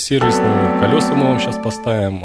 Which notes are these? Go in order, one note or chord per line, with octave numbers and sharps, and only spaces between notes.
F#3 A3 B3 C4 A4 D5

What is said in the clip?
сервисную, колеса мы вам сейчас поставим,